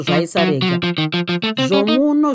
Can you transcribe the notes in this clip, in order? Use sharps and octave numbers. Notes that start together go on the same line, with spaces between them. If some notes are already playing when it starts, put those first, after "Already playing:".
F3
F#3
F#3
F3
F3
D#3
F3
F3
A3
C4
C#4
D#4